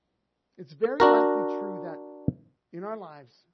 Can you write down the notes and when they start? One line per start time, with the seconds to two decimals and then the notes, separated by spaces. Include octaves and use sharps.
1.00 D4 F#4 A#4